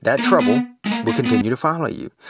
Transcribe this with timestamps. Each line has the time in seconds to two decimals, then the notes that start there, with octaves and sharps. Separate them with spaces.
0.19 A#3
0.23 B3
0.40 B3
0.86 G#3
0.92 A#3
1.09 A#3
1.26 B3